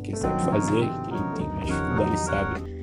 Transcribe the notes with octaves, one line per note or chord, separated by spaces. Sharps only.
A3
D#3 F#3 C4
C#3 F3
D#4 A#4 C#5
C3 D#3
C3 C4
F#3 D#4 A#4 C#5
C#3 F3
A3
D#3 F#3 D#4
D#3
C#3 F3 A#4 C#5 F#5
F3
D#3 F#3 D#4
A#4 C#5 F#5